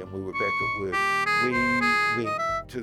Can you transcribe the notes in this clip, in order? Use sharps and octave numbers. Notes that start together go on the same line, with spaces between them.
C#6
G4
G#4
C5
G#4
D#5
E5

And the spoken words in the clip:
and we were back at work, we went to